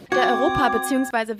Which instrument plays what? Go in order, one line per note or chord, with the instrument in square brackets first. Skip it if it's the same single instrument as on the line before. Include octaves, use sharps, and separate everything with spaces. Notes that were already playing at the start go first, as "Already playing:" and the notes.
[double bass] C4 [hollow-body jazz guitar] F#4 [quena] D6 [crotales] G#6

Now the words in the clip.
Der Europa- bzw.